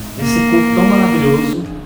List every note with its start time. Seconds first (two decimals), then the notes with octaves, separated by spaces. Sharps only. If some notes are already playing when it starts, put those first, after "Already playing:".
0.21 A#3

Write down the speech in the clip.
desse corpo tão maravilhoso,